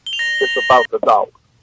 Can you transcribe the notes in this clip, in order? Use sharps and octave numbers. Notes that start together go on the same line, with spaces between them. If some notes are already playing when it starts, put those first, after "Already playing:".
G7
F7
A#6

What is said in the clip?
It's about the dollar.